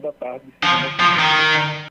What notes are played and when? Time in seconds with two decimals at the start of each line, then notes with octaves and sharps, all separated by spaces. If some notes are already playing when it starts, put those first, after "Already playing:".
0.63 F3
1.00 F3
1.19 D#3